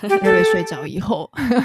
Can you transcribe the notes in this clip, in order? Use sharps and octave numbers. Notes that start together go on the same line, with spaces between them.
G4
A4